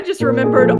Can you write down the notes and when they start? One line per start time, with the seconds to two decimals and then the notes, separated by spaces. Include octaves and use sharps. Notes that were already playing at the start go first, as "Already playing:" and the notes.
0.20 A#2 A#4
0.44 G#4
0.54 F3 A#3 A4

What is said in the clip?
just remembered